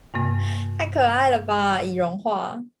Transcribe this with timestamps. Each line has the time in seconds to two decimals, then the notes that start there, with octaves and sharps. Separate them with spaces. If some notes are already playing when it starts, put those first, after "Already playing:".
0.14 G2 C3 A#3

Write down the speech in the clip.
太可爱了吧，已融化。